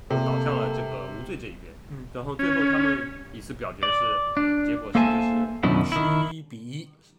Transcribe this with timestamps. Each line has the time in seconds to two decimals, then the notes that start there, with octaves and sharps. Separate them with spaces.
0.10 C3 A3 A#3 A4
2.39 C#4
3.83 D5
4.37 D4
4.95 A#3 A4 C5 E5 G#5 A5
5.63 F#2 B2 D3 D#3 F#3 E4
5.92 D#3 E4